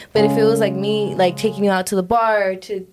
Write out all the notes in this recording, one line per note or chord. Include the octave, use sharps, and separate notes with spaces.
C#3 G#3 C#4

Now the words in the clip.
But if it was like me, like taking you out to the bar or to